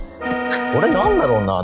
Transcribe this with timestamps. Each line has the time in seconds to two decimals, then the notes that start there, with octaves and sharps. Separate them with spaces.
0.21 B3 A#4 D#5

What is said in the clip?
俺なんだろうな。